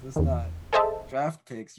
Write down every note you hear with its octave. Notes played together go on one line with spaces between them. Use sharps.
E2 D#3
G#4 A4 C5 D#5 E5 A5